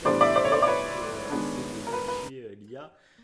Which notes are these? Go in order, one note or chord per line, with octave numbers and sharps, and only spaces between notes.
A2 E3 G3 B3 D4 C5 D5
D5 E5
C5 D5
C#5
C5 D5
D5
B4 C#5
D#3 G#3 B3 D4
A#4
B4
B4